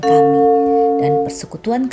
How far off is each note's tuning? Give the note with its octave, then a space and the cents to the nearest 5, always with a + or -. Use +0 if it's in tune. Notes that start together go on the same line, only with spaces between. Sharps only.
C#4 +0 A4 +35 F5 +40